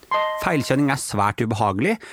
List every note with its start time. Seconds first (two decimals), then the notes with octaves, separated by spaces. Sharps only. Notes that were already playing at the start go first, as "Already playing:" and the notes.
0.11 D#5 A5 C6